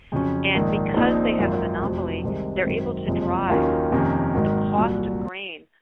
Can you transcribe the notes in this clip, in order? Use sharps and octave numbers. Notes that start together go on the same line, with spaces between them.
F2 C#3 F#3 C#4
A#1 G#2 D#3
A#1 A#2 F3 C4 D#4
G#1 F#2 D#3 A#3 F4
F1 F2 C3 F#3 C4
C2 C3 D#3 G#3 C4
G#1 F#2 D#3 F#3 C4
F#1 F2 C3 F3 G#3
D#2 D#3 F#3 C#4 F4
F2 C3 D#3 A#3 C#4
G#1 G#2 D#3 F#3
C2 A#2 F#3